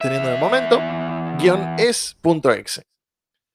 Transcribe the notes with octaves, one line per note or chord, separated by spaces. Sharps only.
E2 E5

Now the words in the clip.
teniendo en el momento, es.exe.